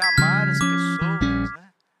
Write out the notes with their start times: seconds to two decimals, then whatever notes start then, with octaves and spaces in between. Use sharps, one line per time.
0.02 G#6 B6
0.18 C#3 F3 G3 F6
0.61 F3 C#4 D6
1.01 E3
1.20 A#1 G3 C#4